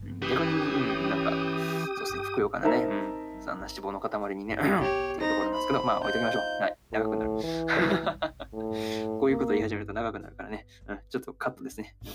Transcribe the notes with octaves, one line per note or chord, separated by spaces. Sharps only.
E3 C#4 G4 D#6
C4 D#4 A#4 E5 A5 A#5
G4 C#5
D#4 C5 A#6
B5
D#4 F4 G6
A2
E3
A2
A#3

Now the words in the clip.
うん、逆に、うん、なんか、そうですね、ふくよかなね、うん、そんな脂肪の塊にね、っていうところなんですけど、まあ置いときましょう。はい、長くなる。こういうこと言い始めると長くなるからね、うん、ちょっとカットですね。